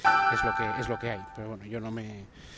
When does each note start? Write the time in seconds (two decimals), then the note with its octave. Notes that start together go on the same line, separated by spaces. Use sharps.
0.05 G5 A5 D6 E6 F#6